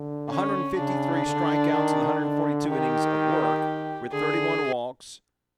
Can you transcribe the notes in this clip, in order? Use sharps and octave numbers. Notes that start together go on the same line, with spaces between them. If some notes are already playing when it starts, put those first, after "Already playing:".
Already playing: D3
C#4
C#3 D4
D3
D#3
D3
D#3 G4
D3 G#4